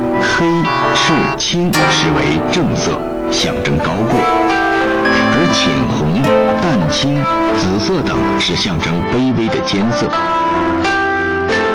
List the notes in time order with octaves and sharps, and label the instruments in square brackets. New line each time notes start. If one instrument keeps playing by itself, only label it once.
[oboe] B5
[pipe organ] C#3 [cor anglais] F#4 [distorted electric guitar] G4 [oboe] B5
[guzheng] F2 D#3 F#4 G#4 A#4 D5
[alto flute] B4 [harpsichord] C#5 F5
[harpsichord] G#2 B2
[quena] F4 [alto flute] D5
[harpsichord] C#3 E3 A#3 [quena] F#5 [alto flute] B5
[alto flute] F4
F5
[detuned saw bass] C4 [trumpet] D5 [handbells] G#6
[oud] C4 D#4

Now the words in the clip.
黑、赤、青视为正色，象征高贵；而浅红、淡青、紫色等是象征卑微的艰色。